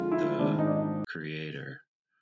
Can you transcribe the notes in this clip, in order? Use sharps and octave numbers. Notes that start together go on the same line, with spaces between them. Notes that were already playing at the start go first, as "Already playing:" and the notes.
Already playing: F2 D3 F3 G#3 F4
E4
G#2 D#3 G#3 C4 D4
D#4
D4